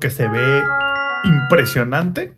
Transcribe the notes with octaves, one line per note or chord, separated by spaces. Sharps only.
G#4 G#6
F6
B6
C#4 F6
F7
B6
B3 B6
F7
F6
F7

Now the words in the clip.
que se ve impresionante